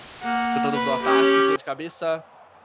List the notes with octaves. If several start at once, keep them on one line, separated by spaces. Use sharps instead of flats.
A#3 F#5
B4
C#4 G4